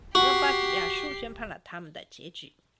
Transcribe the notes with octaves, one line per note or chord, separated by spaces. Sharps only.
F#4 G4 C7